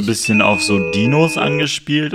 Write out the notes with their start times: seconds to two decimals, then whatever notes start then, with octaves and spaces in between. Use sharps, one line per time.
0.25 E7
0.34 D#4 D#7
0.69 G#4 B4
1.05 D#4
1.40 G#4 B4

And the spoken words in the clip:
ein bisschen auf so Dinos angespielt